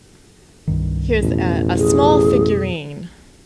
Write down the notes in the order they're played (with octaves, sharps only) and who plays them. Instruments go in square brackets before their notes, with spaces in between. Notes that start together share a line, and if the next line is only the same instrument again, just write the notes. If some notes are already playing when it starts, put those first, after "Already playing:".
[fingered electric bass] C2 G2 D#3
[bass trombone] A1 [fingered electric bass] F2 B2
[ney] G#4